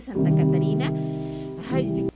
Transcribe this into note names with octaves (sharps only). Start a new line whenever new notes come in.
C3 D#3 G3
C3 E3 G3